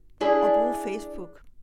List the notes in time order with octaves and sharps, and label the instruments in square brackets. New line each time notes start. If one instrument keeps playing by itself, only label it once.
[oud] D4 E4 G#4